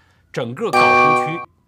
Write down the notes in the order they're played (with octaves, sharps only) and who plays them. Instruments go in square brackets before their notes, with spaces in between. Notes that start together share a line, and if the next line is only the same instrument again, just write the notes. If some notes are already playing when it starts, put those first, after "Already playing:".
[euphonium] B2 [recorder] G5 [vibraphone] C#6 D6